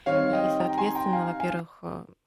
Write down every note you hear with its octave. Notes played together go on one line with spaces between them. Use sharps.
D#3 G3 C4 C#5 F5
D#5 G5
G5 A#5
G#5 C6
G5 A#5
F5 G#5
F5 G#5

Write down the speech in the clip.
И, соответственно, во-первых, э,